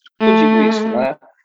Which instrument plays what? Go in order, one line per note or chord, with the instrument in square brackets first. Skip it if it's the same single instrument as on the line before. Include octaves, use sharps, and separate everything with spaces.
[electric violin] A3